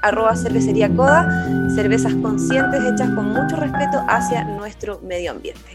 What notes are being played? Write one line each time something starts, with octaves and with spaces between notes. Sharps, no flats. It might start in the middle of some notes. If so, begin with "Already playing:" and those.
Already playing: F#6
B3
F2
C3
E3
F2
F2 F#5 F#6
F2
C3
F2
C3
E3
C3
E3
G6
E3 F#5 F#6
G#3
C3
C3
D#3 G5 G6
C3
F#3 G#5 G#6
B3
F#3 G#5 G#6
D#3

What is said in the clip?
Arroba cervecería coda, cervezas conscientes hechas con mucho respeto hacia nuestro medio ambiente.